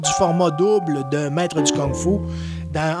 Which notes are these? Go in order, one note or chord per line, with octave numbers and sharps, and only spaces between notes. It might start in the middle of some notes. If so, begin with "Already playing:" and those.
C#5 F#5 G5 D6
D4 F#4 A4 G#5 A5
E2 E3 C5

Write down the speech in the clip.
du format double de Maître du Kung Fu, dans-